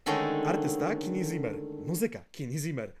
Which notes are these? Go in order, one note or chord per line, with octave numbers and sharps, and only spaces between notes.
D3 D#3 G#3 A3 C#4